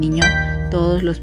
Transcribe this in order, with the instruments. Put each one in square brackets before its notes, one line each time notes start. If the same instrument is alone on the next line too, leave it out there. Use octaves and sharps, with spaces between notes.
[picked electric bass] D#2 [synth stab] G5 G6 B6